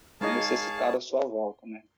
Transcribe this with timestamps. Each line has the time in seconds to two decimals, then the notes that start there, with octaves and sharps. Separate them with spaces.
0.21 G#3 D#4 G#4 A#4 C#5 D#5 F5 A5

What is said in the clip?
o necessitado à sua volta, né?